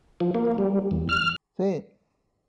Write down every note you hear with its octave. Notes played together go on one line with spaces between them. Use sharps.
F3
A#3
G3
E2
F6